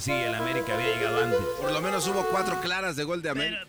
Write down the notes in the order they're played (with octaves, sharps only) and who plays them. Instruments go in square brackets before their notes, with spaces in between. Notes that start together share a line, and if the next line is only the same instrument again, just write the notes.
[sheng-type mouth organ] F4 [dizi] D5
[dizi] D#5
[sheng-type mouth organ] E4 [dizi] A#4
[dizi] B4
[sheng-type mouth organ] F4 [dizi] C5
[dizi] A4
G#4
A4
B4
B4
[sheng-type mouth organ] G4 [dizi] C5
[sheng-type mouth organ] G#4
[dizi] A#4
[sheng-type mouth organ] F#4
[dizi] A4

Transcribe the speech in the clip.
Sí, el América había llegado antes. Por lo menos hubo cuatro claras de gol de América.